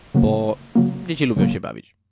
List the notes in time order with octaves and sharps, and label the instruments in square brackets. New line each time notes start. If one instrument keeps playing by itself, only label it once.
[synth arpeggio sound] C#3 F#3 A#3
C#3 F#3 A#3
C#3 F#3 A#3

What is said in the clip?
Bo dzieci lubią się bawić.